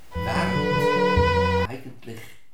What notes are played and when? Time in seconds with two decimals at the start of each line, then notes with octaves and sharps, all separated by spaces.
0.15 F2 B4
0.36 F#3
0.55 D3
0.76 D3
0.96 F#3
1.16 F2
1.36 F#3